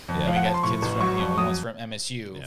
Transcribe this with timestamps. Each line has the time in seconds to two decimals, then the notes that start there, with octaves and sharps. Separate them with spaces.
0.08 F2
0.27 F3 F5
0.36 F#5
0.45 F3 A5
0.54 C6
0.63 A2 C#6
0.82 A1
1.00 F#3 C#6
1.19 F2
1.37 F#3 D#6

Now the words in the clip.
Yeah. And we got kids from you know the ones from MSU Yeah.